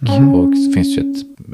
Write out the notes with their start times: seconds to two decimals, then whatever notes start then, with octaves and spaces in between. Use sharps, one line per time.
0.08 C#4